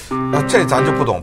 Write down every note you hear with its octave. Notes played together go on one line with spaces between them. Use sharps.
C3
G3 C4 G4
C3
G3 C4 G4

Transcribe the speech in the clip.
啊，这咱就不懂。